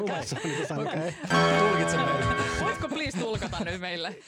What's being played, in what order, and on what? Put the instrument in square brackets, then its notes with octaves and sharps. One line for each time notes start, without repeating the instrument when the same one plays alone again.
[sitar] E2 [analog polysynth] C#6 G6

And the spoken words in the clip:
niin okay. Tulkitse meille. Voitko please tulkata nyt meille?